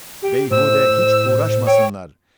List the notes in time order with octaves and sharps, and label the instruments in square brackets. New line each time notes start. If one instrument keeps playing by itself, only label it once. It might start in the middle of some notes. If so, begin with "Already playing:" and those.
[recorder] G4
[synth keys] A2 [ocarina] C5 [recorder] E6
[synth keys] C#5 [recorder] G5